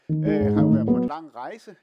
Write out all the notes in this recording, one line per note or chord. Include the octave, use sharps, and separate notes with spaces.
D#3
G#3 D#4 G#4
G#2
D#3 A3 D#4
A2
F#3 B3 F#4